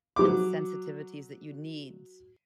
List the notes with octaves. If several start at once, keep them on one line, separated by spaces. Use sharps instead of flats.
F#3 D6